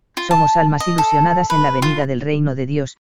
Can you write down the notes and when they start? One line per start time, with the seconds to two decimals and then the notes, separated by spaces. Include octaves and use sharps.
0.17 F4
0.31 A5
0.80 D#5
0.98 A4
1.50 B4
1.82 F4